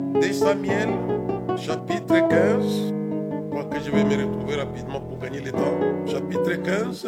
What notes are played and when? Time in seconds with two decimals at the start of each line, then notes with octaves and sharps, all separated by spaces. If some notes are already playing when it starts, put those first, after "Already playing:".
Already playing: C#3 F#3 C#4
0.15 G#4
0.41 A4
0.68 B2 F#3 A#3 D4 G4
0.88 G4
1.09 G#4
1.29 G4
1.49 F#4
1.70 F#4
1.90 F4
2.10 E4
2.30 G#2 D#3 G#3 B3
3.11 D#4
3.31 D4
3.52 D4
3.71 D4
3.92 E2 B2 G#3 D#4
5.54 F#2 D#3 F#3 B3 D4 G4
5.81 G#4
6.08 A#4
6.35 B4